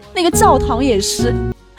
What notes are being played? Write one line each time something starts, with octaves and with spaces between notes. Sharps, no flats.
F#1 E2 D#3 A#3 G#4
B1 A#2 A#3 F#4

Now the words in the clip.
那个教堂也是，